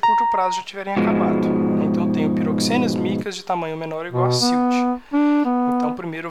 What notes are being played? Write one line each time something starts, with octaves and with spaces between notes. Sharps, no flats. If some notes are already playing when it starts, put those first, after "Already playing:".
A#5
G#2 B2 F3 G#3
B2
B3
D4
B3